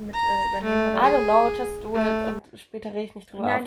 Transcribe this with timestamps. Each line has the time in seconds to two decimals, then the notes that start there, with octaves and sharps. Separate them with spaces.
0.14 A#5
0.63 A3
1.04 G#4
1.94 A3